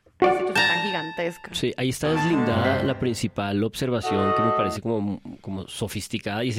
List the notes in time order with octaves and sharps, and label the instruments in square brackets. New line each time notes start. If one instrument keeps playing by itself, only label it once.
[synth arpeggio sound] F#4 D5 F#5
[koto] A5 A#5 [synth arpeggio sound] G6
[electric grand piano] D#2 B2
[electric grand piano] A2 [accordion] A5
[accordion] D3 [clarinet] G#3
[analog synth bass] G2 [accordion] C3 [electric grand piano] F#4 C5
[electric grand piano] A1 C5 B6
[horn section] A2 A3 F#4 D#5